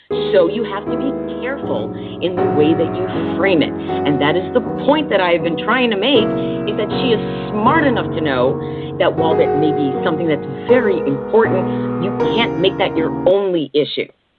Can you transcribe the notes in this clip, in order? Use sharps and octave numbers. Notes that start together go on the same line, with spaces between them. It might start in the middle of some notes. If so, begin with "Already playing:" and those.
D#2 D#3 G#3 B3 G#4
D#2 D#3 G#3 B3 E4
A#1 G#2 F#3
A#1 G#2 F#3 F#4
F#2 E3 G#3
F#2 E3 G#3 F#4
D#2 D#3 F#3 B3
D#2 D#3 F#3 B3
C#2 B2 F#3 A#3 E4
C#2 B2 F#3 A#3
F#1 E2 D#3 A#3
F#1 E2 D#3 A#3
G#1 G#2 F#3 A#3 F#4
G#4
F#4
G#1 G#2 F#3 A#3
B1 B2 G#3 B3 A#4
B1 B2 G#3 B3
D#2 C#3 E3 A#3 A#4
D#2 C#3 E3 A#3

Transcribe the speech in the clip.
So you have to be careful in the way that you frame it. And that is the point that I have been trying to make is that she is smart enough to know that while that may be something that's very important, you can't make that your only issue.